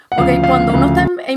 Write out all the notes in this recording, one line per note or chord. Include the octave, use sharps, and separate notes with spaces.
F#5
D2 C#3 F3 F5
F5
D2 C#3 F3 F5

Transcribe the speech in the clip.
Porque cuando uno está